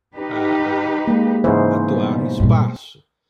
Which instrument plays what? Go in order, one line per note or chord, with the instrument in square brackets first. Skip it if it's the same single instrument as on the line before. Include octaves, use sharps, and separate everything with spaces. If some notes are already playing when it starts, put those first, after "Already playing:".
[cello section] D#4 G4 B4
[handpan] G#3 A#3
[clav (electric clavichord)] G#2 C#3 E3 [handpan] C5
[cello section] B2 G3
[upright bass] G2 A#2